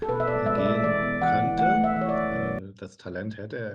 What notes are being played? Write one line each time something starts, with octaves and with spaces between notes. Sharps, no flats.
A4
B2 B4
E5
B2 D5
G#3 E5
D5
G#3 E5
E3 D5
B3
E3 F#5
E3
A3 F#5
A3
E5
E3
C#5
D5
E3
B2